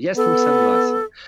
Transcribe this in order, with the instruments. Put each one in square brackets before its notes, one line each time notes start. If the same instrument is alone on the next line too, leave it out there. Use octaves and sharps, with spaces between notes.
[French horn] B3 [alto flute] A4